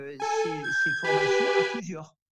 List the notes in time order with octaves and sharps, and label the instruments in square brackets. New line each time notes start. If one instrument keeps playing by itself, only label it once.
[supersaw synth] A4 G#5
[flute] G6 [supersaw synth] G#6
[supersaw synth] G4 B4 G#5 [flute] B6